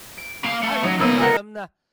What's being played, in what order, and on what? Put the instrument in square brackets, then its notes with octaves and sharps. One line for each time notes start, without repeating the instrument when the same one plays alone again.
[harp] D7
[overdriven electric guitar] A#3 F5
A3
[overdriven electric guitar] F#3 [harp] D#4
[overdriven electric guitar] C#2 D#5 [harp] A#3 B3 E6
[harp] A#4 F#5 C#7